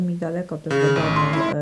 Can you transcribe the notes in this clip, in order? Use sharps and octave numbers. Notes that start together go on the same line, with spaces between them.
C#3
A1
C6
E4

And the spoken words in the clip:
mi daleko też do domu,